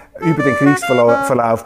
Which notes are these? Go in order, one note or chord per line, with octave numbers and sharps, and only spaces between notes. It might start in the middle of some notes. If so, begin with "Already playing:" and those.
A4
D5
F#4
F5
C#4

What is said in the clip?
über den Kriegsverlauf